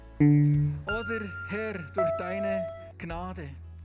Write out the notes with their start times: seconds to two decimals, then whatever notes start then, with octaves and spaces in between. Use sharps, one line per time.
0.20 D3
0.89 F6
1.98 E5